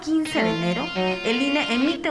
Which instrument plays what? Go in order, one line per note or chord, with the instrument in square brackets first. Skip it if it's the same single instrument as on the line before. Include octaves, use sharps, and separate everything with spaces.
[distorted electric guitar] D#4
[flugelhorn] A3 [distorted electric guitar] F4
[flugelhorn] F#3 [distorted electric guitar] D#4
[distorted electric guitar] F4
C#4